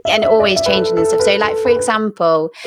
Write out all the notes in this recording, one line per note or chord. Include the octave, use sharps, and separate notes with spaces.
E5
E5
D5
E5
B4
A4
A4
B4
A4
B4
B4